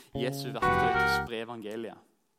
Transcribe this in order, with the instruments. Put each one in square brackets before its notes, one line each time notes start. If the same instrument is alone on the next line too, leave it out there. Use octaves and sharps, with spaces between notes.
[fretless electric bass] C#3
[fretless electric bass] F1 E2 G2 [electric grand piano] F#4 C#6 [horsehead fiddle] G4 F#5 [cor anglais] B4
[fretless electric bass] C#2 [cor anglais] A#4